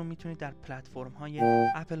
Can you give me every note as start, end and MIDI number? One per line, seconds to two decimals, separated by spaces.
1.39 1.63 46
1.39 1.71 79